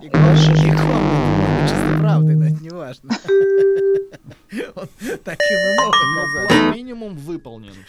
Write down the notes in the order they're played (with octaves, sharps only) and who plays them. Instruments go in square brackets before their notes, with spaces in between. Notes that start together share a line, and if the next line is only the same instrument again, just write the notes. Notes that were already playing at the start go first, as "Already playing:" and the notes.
[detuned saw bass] G1 [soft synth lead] D#3
[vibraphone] G4
[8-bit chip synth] D5 A#6
[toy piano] C6
[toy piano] D6 [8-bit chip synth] A#6
[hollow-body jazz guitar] E2 A3 D#4